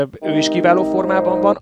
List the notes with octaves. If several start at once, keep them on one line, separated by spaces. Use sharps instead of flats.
C3 D#3 G#3 C4 D#4
A#2 F3 G#3 D#4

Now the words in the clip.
ő is kiváló formában van.